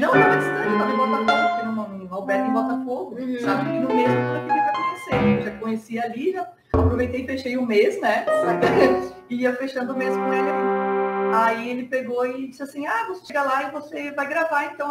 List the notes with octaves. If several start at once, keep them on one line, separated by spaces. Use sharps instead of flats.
D3 F3 G3 C#4 F#6 A6 D7
G#3 A3 C6
F5
C4
C#3
E4
A4
B2
G#5
C6
C#2
F2
D#5
F3
C2
F#4
G3 C4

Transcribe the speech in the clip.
Não, estava distante, eu estava em Botafogo, porque não, não albergue em Botafogo, uhum. sabe? Porque no mesmo quando eu fiquei para conhecer, porque eu já conhecia ali, já aproveitei e fechei o mês, né? e ia fechando o mês com ele aí. Aí ele pegou e disse assim, ah, você chega lá e você vai gravar então